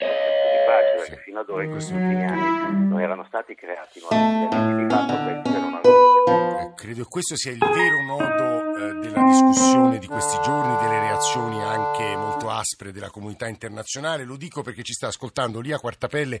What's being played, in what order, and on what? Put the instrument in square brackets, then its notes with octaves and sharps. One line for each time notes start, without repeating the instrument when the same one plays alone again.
[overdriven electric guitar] C#5 D#5
[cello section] D#3
F#3
E4
G3
[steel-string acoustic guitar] A3
A2
C#4
D3
C#4
B4
F3
[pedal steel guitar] G#4
A#5
D#4
C4
C4
[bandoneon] D3 D4